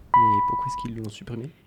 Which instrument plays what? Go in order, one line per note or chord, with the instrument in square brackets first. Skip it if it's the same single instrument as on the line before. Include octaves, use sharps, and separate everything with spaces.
[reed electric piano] B5